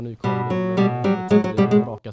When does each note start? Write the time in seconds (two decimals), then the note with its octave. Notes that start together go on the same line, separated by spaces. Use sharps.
0.24 B2 G3
0.50 F#3
0.77 B2 G3
1.04 F#3 G3
1.30 F#3 G#3
1.44 F#3
1.57 B2 G3
1.71 G#3